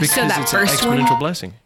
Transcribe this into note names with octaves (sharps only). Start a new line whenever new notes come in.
F4 A5
A#3 G4 C5
F4 B4 D5
F#4 D5 D#5
C5 F#5 E6
F5 A#5 C6 F#6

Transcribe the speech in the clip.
because so that it's first an one, exponential blessing.